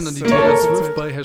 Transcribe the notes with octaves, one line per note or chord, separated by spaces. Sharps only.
A#3
C#5
A4
A#4